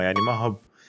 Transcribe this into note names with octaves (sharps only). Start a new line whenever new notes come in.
C#6